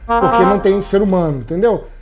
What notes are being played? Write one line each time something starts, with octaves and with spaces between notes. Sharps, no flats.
A#3
C4
A#3
C4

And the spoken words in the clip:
porque não tem ser humano, entendeu?